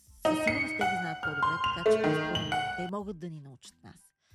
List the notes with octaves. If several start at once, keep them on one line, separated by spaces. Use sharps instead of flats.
D#4
C#7
F#5
F6
C6
F7
A3
D#3
F#7
F#5